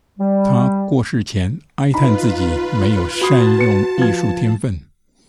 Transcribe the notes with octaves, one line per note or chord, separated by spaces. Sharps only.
G3
D#4 F4 B4 A#5 B5
F#4 A5 B5 D#6 C7
B4 C#7
F3 B4 G#6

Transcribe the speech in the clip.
他过世前哀叹自己没有善用艺术天分，